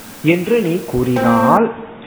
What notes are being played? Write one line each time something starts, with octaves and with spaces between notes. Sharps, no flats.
A#3 C4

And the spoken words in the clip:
என்று நீ கூறினால்